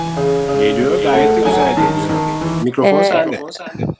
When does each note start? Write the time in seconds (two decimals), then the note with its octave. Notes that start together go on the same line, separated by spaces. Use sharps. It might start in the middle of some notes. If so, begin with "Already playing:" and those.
Already playing: E3 G#5
0.16 C#3
0.48 C#3
0.81 G#3
1.13 A3 F#5
1.45 F#3 G#5
1.53 F#5
1.59 G#5
1.77 D#3 A5
2.09 D#3
2.41 E3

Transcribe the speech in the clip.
Geliyor, gayet de güzel geliyor. Mikrofon Ee, sende.